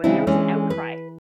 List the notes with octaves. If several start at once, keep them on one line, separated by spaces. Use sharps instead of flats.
C#3 E3 G#3 C4 D4 E4
E3 G#3 C#4 D4
B4